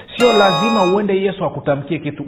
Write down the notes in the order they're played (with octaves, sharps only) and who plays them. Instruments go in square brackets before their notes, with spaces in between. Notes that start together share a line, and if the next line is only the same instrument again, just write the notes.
[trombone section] G#2 F#3 C#4 [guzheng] F5 [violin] D#6